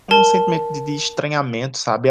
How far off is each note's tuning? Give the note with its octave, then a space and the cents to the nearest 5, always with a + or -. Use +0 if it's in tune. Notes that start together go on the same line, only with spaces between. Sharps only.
A#4 +5 A5 +0